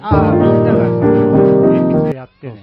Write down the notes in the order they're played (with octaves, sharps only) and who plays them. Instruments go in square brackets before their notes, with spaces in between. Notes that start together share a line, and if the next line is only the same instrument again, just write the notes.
[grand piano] G2 D#3 A3
F4
A#2 G3 A#3 D#4
A#2 F3 A#3
A2 G3 A#3 D4
C3 D#3 G3 A#3
C3 F3 A#3 D#4
D#3 A#3